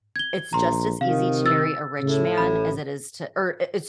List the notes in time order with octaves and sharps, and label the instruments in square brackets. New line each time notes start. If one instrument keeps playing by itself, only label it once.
[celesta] G#6 G7
[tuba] A#1 [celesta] A#5 C6
[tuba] C3 [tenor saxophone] D#3 [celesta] F5
[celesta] E6 A6
[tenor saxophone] A2 [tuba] C#3
[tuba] A1 [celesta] B5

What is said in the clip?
it's just as easy to marry a rich man as it is to or it's